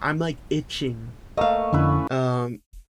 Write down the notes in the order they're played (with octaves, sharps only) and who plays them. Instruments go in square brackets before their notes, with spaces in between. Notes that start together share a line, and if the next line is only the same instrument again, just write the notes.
[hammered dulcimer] A3 A#3 [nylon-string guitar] D#5 F5
[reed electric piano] F2 D3 [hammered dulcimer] C#4 E4 B4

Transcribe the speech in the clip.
I'm like itching. Um,